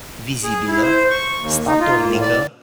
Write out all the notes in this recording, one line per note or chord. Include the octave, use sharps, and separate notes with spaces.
G#4
E4
C5
C#6
D#2
D#4
F4
A#3
A2
D5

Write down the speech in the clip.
vizibilă, statornică,